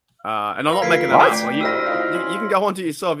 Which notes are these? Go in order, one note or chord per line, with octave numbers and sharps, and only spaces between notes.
B4 F5 B5
D2 F3 A3 A#4 G#6 B6 C7 D7
A3 D5 G5
E4 F#4 C5 D5 E6 F6 A#6
C4 D#4 F4
C#4 C6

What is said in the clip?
uh, and I'm not making that what? up. Like you, you, you can go onto yourself.